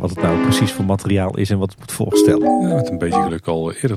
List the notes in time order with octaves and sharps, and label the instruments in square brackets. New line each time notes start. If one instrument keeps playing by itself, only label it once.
[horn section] E3 G#3 D4 [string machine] C4
[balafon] D#4 F#4 G#4
B3 C#5 D5 F#5 G5
B4 E5
G3 A#4 F#5 G5 C#6 D6